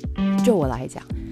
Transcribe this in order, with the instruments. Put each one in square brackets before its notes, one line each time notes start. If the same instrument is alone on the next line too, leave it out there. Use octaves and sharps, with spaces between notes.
[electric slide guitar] G3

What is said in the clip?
就我来讲，